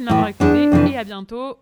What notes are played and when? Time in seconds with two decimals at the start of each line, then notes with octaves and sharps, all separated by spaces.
0.09 A2 E3
0.40 E2 E3 D4
0.72 F2 C3 E3